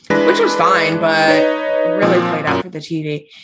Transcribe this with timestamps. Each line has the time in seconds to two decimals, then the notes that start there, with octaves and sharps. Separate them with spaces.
0.10 E3 G#3 D4 B4 B5 A#6
1.28 D#4 B4 C#5 D#5
2.02 A#2 F3 C4
2.47 F#2 A#2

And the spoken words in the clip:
which was fine, but really played out for the TV.